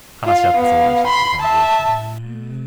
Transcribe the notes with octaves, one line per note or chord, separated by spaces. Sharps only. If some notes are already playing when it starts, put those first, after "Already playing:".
F4 F5
B3 F5
B5 C6
E5 A5